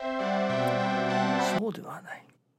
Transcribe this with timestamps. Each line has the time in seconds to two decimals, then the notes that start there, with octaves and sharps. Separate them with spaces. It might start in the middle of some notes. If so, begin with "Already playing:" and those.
Already playing: C4 C5 E5
0.19 G3 D5 F#5
0.49 B2 E5 G5
0.79 B2 E5 G5
1.10 C4 F#5 A5
1.39 G3 G5 B5